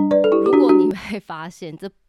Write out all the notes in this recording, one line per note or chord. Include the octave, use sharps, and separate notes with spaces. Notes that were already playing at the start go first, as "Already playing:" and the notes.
Already playing: G3 D4
B4 D5
A4
E4 G4
G4
D4 F#4
D4 F#4